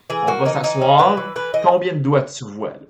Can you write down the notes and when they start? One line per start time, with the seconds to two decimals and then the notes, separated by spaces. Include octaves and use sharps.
0.10 E3 G#4
0.27 A#3 F#4
0.45 E3 D#4
0.63 E3 D#4
0.81 C#4
0.99 E3 B4
1.17 E3
1.36 E3 B4
1.54 E3 D#5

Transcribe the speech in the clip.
on va s'asseoir. Combien de doigts tu vois,